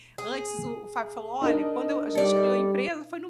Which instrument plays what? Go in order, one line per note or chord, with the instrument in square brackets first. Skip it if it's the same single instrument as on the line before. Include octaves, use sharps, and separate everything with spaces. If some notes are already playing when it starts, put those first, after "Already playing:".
[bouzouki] G#4
[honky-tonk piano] D4 D#4 A#4
[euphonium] G3 [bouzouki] A4 D5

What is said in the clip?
Antes o, o Fábio falou: olha, quando eu, a gente criou a empresa foi no